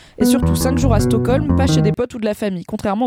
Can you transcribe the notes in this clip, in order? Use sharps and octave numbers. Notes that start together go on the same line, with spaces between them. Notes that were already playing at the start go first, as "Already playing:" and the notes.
B3
E2
E2
F#1
B2
A1
F2
D#3